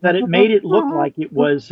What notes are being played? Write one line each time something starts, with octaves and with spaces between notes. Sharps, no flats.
F#3
B3
A3
B3
F#4
E4
C#4
E4
B3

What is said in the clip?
that it made it look like it was